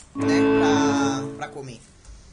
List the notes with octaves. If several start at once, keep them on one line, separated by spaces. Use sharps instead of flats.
A2 D3 A3 C#4